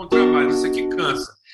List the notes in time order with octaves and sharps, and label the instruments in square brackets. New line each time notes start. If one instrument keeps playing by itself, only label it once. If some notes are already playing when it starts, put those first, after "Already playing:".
[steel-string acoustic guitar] B3 D4 F#4 A#4 D#5 A5